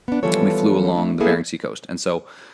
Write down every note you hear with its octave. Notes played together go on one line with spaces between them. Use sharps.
B3 D4
E3 F3 G3 B3 A4 C#5
A3 D4
A#3 B3 E4 G#4 A4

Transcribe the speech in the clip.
We flew along the Bering Sea coast, and so